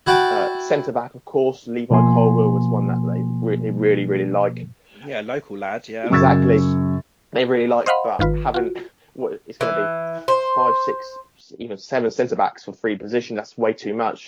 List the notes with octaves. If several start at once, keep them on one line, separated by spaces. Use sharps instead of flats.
E4 F#4 F#5 G5 A5
B2 F3 A#3 G#5 C6
F#2 C#3 C#6 E6 G#6 A6
C5 D#5 F5 F#5 B5 C6
G#1 D#3 F4 B4
F4 F#4
E3
C5